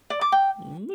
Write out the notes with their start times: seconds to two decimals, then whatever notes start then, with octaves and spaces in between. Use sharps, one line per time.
0.10 D5
0.21 D6
0.32 G5